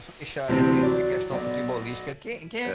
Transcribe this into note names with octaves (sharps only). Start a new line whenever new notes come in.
D2 C3 E3 C4
F#3 D5
B1 D5